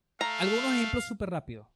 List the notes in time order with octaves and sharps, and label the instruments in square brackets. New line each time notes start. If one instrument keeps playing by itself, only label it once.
[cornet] A3 [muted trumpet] F5 [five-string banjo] A#5